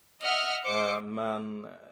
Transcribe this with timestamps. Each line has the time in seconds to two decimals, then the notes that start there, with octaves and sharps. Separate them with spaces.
0.22 D#5 E5 F#5 F6
0.65 C5 D6 C#7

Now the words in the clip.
Eh, men